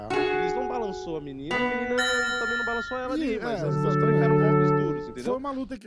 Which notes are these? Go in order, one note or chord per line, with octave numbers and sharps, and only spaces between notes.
F#4 G#4
B3
F6 A6 A#6
D3 F#3 A4